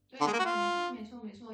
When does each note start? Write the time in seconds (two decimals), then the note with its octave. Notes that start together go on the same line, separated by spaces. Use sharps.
0.21 D3
0.27 G#3
0.33 A#3
0.39 F#4
0.45 F4